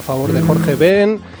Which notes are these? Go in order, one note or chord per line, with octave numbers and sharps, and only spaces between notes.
G#2 E3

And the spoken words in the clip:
favor de Jorge Ben